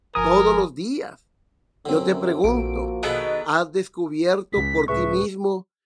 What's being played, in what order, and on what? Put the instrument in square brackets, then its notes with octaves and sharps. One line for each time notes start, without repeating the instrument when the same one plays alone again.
[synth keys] G1 F3 G#5 [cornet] A#4 [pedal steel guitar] D#6
[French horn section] F#2 [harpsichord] D3 C4
[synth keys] A#1 D7 [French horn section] F3 A#3 F#4
[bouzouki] B2 D#3 B3 [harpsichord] G#4 A4 B5 [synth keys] F#6 A6
[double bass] C#2 [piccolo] B6
[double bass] C#2 A2 [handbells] G#4 B4 C#6 [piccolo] E5